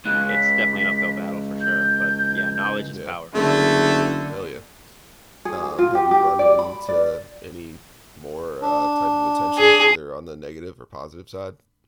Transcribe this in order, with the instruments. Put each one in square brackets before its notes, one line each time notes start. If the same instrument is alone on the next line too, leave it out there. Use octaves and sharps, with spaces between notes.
[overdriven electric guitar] C#2 [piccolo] F#6
[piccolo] B6
G6
[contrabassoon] F#1 [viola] D3 [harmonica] A3 [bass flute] G#4
[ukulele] G#4
G#4
F4
G4
G4
D5
B5
D5
[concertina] D4
[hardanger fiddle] G#4